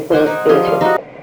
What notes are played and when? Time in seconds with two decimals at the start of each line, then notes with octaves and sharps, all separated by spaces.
0.12 C5 F#5 G#5 D6
0.26 D#4
0.49 F3 G3 G#4
0.67 F5
0.81 D#4 F#4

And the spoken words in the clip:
с ним встречи.